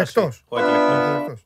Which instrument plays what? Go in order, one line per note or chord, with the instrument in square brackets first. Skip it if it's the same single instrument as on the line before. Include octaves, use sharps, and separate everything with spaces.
[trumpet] B3 [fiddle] D4 E5 [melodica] F4 [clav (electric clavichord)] B4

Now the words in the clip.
εκλεκτός. Ο εκλεκτός. Ο εκλεκτός.